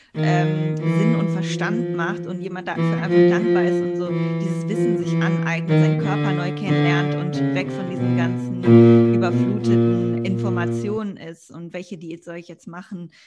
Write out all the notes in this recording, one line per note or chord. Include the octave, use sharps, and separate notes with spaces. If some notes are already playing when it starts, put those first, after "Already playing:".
D#3
E3
F3
E3
F3
F3
E3
F3
E3
D#3
D3
D3
C#3
C3
B2
A#2
B2
A#2
A#2